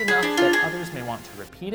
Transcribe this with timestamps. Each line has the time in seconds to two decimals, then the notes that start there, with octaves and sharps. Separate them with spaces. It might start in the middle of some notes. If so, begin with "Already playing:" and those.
Already playing: B5
0.08 G#4
0.23 D4
0.37 F4
0.53 G#4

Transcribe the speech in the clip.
enough that others may want to repeat